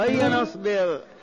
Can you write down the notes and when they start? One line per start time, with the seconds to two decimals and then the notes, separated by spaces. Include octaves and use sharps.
0.07 A3
0.14 D#3
0.20 C#4
0.26 E3
0.33 D#4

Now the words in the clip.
هيا نصبر؟